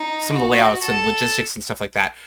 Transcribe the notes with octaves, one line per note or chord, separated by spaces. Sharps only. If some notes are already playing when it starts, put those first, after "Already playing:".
Already playing: D#4
F#4
A4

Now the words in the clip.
some of the layouts and logistics and stuff like that.